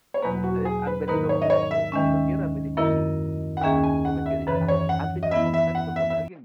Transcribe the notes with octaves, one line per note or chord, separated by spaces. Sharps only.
C#5
E2 B2 F#3 A#3 B4
F#4
G#4
B4
G#2 D#3 A#3 D#4 A#4 B4
C#5
D#5
C#5
E5
D#2 D#3 G#3 C#4
F#2 D#3 A#3 E4 A#4 D#5
F#5
D#2 D#3 A#3 C#4 G#4 E5
G#5
F#5
E5
F#2 C#3 E3 B4
C#5
F#5
D#5
E3 B3 E4 E5
E5
F#5
E5
E5